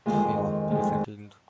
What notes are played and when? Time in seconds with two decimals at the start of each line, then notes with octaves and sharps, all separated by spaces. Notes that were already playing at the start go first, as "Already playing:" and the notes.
0.06 F2 D#3 G#3 F4
0.70 F2 D#3 G#3